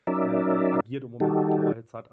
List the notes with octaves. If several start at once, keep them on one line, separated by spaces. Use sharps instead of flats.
F#3 C#4 D#4 A#4 D5 E5
D#3 G3 D#4 F#4 G4 A4